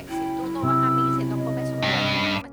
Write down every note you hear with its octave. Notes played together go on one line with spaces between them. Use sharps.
E4 G5
C3 E6
D#5
G2